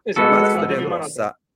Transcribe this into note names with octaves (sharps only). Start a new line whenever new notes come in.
G#3 B3 F#4 A4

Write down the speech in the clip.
Esatto, ma la storia grossa...